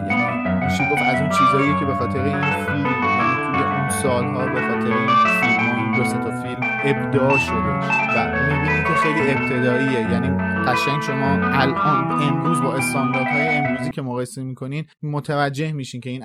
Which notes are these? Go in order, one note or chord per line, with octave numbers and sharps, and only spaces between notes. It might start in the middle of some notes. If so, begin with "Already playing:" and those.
Already playing: G2
B3 F#5
D5
B3 E5
F#2 E5
F#2 F#5
C#3 G5
B3 F#5
F#2 E5
G3
D5
C#3
C#5
F#2
G2
G2
G2
F#3
A4
G2 B4
G2 B4
B3 A4
G2 F#4
D3 E4
D3
G2 F#4
A3
G2
G2
D3
A3
E4
A3 F#4
A2 A4
A2 C#5
A3 D5
F#3 E5
A2 F#5
A2 G5
A2
B2 F#5
B2
B2
B2
A3 G5
A3
B2
B2
E2 A5
F#3
C#3
A3
A5
A3 G5
E5
E2 F#5
E2 C#5
F#3 A4
A3 B4
A3 C#5
C#5
A3 B4
B2 A4
B2 A4
A3
A3
A3
F#2
F#2
A3
E3
A3 B4
A3
A3
F#2
B3
E3
G3
E3
B3
E3
B3
E3
B2 G5
B3
B3 G5
E5
B3 F#5
E5
B3 F#5
B2 E5